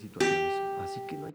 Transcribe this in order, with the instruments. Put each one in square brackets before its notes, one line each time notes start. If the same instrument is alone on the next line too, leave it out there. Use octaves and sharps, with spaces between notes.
[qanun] G4